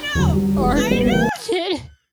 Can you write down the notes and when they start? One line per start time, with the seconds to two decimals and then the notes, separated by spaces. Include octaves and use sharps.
0.15 E2 D3 D#3 F#3
0.33 G3
0.58 E1 E3 G#3
0.77 B3
0.90 A1 G3 B3
1.12 C#3 E3 A3 A#3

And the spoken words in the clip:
know Are I you know. kidding?